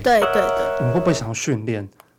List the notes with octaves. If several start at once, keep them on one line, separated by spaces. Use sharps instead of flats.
A#4 C#5 D#5 E5 F#5